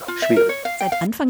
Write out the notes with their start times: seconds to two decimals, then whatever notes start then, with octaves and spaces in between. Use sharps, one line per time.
0.08 F4
0.22 E5
0.36 A#4
0.49 C#5
0.65 F5
0.80 G5
0.92 F5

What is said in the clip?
Schwierig. Seit Anfang